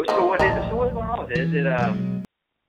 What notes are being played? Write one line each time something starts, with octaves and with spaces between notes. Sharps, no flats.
D#3 F3 A#3
D1 A#1 D#3 D4 A#5
E3
B2 F#3 G#3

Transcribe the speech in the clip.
so what is so what's going on with it? Is it um